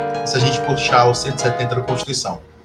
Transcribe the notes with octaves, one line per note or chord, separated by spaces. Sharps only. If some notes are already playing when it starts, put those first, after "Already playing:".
Already playing: D3 G3 A#3
G#5
D3 G3 A#3 G5
G5
E3 G#3 B3 F#5
E5
E3 G#3 B3 F5
E3 G#3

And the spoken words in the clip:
se a gente puxar o 170 da Constituição.